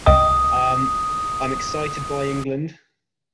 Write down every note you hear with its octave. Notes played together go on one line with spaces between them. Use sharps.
C#2 D#5 G5 D#6